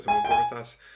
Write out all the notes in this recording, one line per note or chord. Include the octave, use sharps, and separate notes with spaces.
G#5
G5
G#5